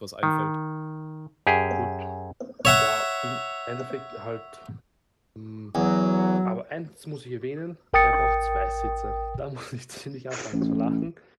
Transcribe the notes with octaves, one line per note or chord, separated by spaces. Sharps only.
D#3
F#2 G4 G#4
C#5 E5 F#5
E2 F#3
A1 A#4 G5 D#6 A6 C#7
A1